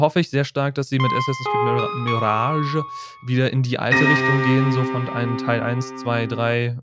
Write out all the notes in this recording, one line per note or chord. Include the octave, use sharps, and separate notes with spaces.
C6
G#4
D#6
C#6
C3 A#6 D#7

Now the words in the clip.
hoffe ich sehr stark, dass sie mit Assassin's Creed Mirage wieder in die alte Richtung gehen, so von einem Teil 1, 2, 3,